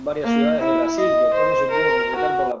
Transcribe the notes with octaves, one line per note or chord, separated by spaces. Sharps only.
A#3
E4
D#5
C5
A#4
F#4